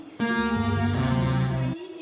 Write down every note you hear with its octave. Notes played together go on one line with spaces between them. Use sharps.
A3 A#3
D2
G2
D3
D2 C3
F#3
F#3
C2